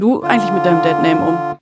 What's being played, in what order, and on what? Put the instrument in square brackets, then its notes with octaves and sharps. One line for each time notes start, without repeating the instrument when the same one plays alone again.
[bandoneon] D3 F4